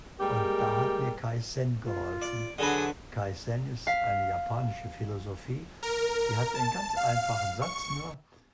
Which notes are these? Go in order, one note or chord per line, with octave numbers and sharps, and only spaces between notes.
G3 G#3 A#3 G4 A#4 G5
F4
D5
D3 F#3 D4 G#4 B4 D#6
F5 B6
A#4
A5
F5
C#6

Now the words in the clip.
Und da hat mir Kai Sen geholfen. Kai Sen ist eine japanische Philosophie, die hat einen ganz einfachen Satz nur,